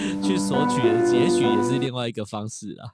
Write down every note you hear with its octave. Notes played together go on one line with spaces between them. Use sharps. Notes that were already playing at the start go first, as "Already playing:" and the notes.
Already playing: G2
G2
B3
F4
B3
B3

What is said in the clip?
去索取，也许也是另外一个方式啊。